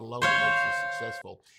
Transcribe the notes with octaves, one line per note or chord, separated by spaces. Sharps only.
C5 C#5 F5